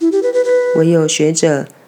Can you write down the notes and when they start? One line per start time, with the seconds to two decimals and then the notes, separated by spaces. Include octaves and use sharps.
0.01 E4
0.12 G4
0.23 B4
0.34 B4
0.45 B4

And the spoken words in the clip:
唯有学者、